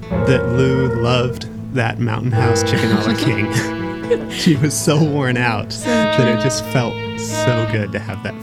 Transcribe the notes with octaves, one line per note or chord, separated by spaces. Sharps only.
A#1 E2 G#2 F#3 G#4 A#4 C5 C#5
G2 E3 A#4 G5
D#4
A#4
D#4